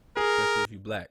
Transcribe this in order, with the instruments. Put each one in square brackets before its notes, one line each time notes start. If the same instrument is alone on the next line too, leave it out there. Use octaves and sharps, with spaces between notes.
[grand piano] G#4 [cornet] A#4